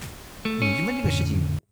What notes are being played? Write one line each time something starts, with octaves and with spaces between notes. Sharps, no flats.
A3
C#4
F2 A2 D3